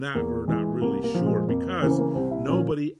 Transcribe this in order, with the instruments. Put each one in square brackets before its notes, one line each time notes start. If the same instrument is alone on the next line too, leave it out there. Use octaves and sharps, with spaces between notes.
[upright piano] E2 A#3
E3 G#3
C2 A#3
A#3
A#2 F3
G#3
F2 A#3
E3 A#3
C#3 C4
A#3
C2 C4
E4
A#2 F3 C#4